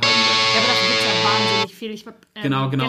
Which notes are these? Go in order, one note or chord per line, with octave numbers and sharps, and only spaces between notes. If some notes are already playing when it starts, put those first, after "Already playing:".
A4 C#5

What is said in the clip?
halben Wert. Ja, aber davon gibt es ja wahnsinnig viel. Ich, ähm, genau, genau.